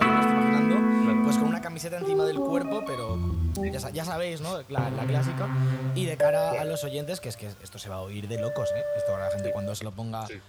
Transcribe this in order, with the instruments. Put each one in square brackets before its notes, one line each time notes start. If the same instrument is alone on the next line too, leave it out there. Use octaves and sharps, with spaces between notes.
[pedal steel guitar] A3 B3 E4 F#4 E6
[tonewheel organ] G4
C#4
D#5
C#6
F2
E2
G3
[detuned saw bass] C3
[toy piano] D5
[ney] D5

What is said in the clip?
Hoy me lo estoy imaginando, Claro. pues con una camiseta encima del cuerpo, pero ya, sa- ya sabéis, ¿no? La, la clásica. Y de cara a los oyentes, que es que esto se va a oír de locos, ¿eh? Esto ahora la gente Sí. cuando se lo ponga